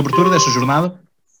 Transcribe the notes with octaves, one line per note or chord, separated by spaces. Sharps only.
G4 C#5 C6
C#6
C6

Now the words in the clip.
abertura desta jornada?